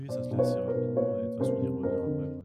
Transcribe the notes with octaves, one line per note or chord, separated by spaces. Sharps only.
B1 C5 D5
B1
B4 C#5
B1
A#4 C5
B1
A#2 B4 C#5
A#2
C2 A#4 C5
C2
F2 A#4 C5
D3